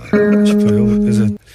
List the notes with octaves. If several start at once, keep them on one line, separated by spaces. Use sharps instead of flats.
G#3